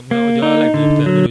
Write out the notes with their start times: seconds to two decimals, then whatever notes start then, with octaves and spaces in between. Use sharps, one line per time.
0.11 A#3
0.42 D#4
0.74 D3
1.06 F#3